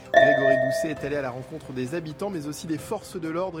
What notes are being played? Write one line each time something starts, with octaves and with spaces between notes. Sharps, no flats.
D#5 E5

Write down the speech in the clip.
Grégory Doucet est allé à la rencontre des habitants, mais aussi des forces de l'ordre.